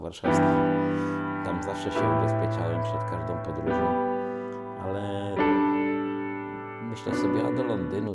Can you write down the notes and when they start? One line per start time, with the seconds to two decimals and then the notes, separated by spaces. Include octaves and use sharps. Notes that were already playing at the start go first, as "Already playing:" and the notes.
0.24 G2 E3 G3 B3 G4
1.95 A2 A3 E4 G4 B4
3.66 G3 B3 G4
5.36 G3 D4 A4
7.08 B2 B3 D4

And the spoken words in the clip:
warszawskich. Tam zawsze się ubezpieczałem przed każdą podróżą, ale myślę sobie, a do Londynu